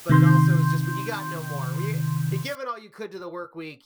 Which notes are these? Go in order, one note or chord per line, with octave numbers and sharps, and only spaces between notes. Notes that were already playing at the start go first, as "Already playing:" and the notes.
C3 D#3 C6 G6